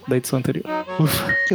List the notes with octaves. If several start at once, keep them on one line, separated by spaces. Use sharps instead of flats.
F#3 D#4
F#3 C#5
C#5
A#6